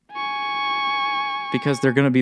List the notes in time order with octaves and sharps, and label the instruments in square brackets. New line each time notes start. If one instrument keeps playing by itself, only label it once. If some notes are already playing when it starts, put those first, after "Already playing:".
[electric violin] G#5 C#6